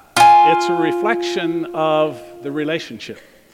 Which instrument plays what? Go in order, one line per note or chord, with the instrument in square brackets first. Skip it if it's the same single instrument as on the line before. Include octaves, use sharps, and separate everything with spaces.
[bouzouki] F4 G#5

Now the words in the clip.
it's a reflection of the relationship.